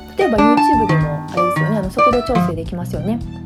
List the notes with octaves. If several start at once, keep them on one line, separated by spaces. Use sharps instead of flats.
D#5
D4
A5
D#3
D5
D#3
D5
E5
F3